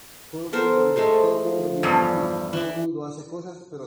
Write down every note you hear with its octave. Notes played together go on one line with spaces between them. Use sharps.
B3 A4 A#4 C5
G#3 A3 A4 C5
F3
E2 G2
E3 D4